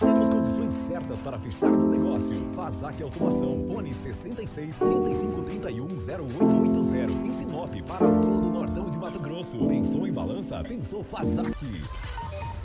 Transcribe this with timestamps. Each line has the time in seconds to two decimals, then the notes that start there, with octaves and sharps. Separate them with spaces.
0.01 A3 C4 E4
1.62 A3 C4 D#4 G4
3.21 E3 G3 B3 D4
4.81 D#3 G3 A#3 D4 F#4
6.40 C3 F3 A3
8.00 F3 A3 D4 F4 A#4
9.60 C3 E3 A3 D4
11.19 A2 F3 A#3 D4